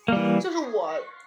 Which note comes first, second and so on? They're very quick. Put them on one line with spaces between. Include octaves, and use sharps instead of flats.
A#3 G3 E3